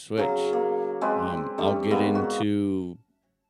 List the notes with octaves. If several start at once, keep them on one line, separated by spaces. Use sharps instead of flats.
C#3 F#3
A#3
G#3 C4 B4 D5
D3 G3 A3
G#2 A#3 B3
F#4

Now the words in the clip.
switch. Um, I'll get into